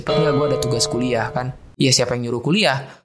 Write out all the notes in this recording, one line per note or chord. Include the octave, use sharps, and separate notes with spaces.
D3 D#4